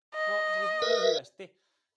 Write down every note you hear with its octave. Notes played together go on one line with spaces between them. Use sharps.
D#5
A#4 B4 E5